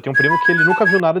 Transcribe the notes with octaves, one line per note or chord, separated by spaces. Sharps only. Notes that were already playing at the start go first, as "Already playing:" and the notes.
G#6
B5
G#6
F#6
A5
G#6